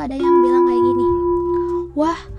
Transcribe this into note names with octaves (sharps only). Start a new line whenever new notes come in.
F4 B5